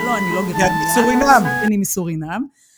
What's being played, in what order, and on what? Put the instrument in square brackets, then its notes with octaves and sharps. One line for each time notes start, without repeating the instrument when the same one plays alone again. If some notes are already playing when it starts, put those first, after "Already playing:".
Already playing: [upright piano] D3 F3 G#3 [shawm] B5
[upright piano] A3
G#3
[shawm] A5
[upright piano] A3
B3
B3
[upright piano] B3 [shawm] G#5